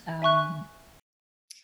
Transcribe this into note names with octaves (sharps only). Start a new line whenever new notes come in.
E5 G#5 C#6 F#6